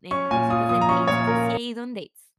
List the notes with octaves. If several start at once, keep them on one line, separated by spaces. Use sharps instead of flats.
C#4 C#6
A#2 G#5
F4 D#6
F3 D#6
A#5
C#4 C#6
A#2 C#5
F4 A#4